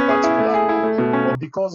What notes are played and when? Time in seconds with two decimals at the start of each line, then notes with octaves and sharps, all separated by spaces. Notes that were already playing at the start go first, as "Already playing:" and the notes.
Already playing: B3 C#4
0.09 G#4
0.23 E4
0.38 A3
0.54 G#4
0.69 E4
0.83 A3
0.98 B2
1.13 C#4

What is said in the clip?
particular number. But because